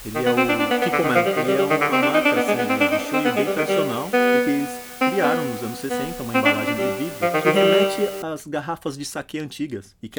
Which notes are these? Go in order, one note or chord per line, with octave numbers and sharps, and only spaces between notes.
D#3
B3
C4
D4
D4
B3
B3
D3
D#3
F3
G3
D#3
G3
G3
D#3
D3
C4
D4
D#4
D4
B3
G#3
B3
C4
D4
D#4
C4
B3
G#3
G3
D#3
G3
B3
C4
B3
B3
C4
D4
D4
G3
F3
D#3
D#3
G3